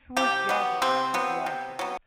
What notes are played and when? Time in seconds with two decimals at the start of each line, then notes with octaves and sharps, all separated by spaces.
0.17 C3 G4
0.49 F#3 B3
0.82 C3 C4
1.14 F#3 B3
1.46 C3
1.79 F#3 B3